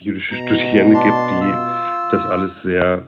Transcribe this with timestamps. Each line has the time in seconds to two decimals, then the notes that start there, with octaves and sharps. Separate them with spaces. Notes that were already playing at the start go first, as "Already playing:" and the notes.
0.31 B2 A#5
0.94 D4 A5 C6
1.41 F4 E6